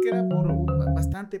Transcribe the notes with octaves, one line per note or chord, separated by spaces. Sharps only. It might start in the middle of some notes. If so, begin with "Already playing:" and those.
Already playing: F#4
F#3
D#3
D#2
D3
D#2